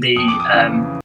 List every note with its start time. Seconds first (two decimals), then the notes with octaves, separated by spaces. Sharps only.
0.16 F2 D#6
0.28 D6
0.40 D#6
0.54 C#3 E3